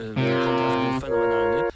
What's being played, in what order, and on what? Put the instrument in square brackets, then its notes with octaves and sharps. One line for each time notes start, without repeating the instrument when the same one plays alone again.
[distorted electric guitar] C3 [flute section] F4 A#4 C#5
[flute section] F4 A#4 C#5